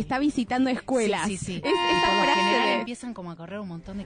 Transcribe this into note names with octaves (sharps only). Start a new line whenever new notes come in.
F4 A#5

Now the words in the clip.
está visitando escuelas. Sí, sí, sí. Es, y esa por lo frase general de- empiezan como a correr un montón de